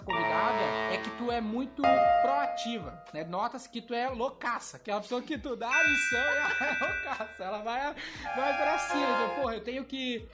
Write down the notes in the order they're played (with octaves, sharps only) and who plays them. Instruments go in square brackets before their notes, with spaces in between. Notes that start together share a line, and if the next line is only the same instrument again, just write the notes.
[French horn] A2 [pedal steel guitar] A#5 D6
[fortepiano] D#5 F5
[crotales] F#6 G6 B6 D7 E7
[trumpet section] D5 F5 G5 G#5
D#4 F4 C5 G#5